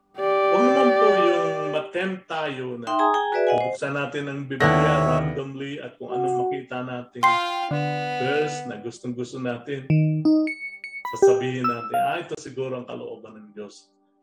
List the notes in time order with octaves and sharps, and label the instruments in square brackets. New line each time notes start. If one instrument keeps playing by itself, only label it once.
[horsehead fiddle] G4 D5
[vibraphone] D#4 E5 G5 C6
G#4 G#5 A#5 D#6
G#4 G5 G#5 A#5
F#4 G#4 B4 D5 E5
D#5 F#5 G#5
C5
[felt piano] D#2 A#6 [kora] D3 B3 E4 [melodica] C#5 E5
[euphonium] F#4
[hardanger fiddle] F4 F5 [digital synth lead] G5 [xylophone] C6 C7
[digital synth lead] D3 [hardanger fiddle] B3
[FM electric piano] D#3
D#4
C#7
C#7
B5
G4
E6
F5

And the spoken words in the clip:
Huwag naman po yung matempt tayo na bubuksan natin ang Biblia randomly at kung anong makita nating verse na gustong gusto natin, sasabihin natin, ah, ito siguro ang kalooban ng Diyos.